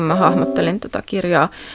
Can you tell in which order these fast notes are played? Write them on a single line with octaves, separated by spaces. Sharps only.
C#5 E5 G4 C4 C#4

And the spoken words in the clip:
mä hahmottelin tuota kirjaa,